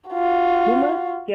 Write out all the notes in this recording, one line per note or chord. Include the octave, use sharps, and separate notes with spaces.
F4 F#4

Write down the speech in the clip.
Suma que